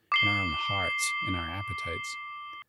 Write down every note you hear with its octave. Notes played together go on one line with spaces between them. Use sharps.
D6 C7 G7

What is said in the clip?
in our own hearts, in our appetites.